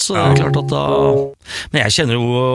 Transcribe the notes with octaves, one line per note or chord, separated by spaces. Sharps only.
C#3 F4 G5
C#3 D5 D#5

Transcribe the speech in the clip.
Så det er klart at da Men jeg kjenner jo,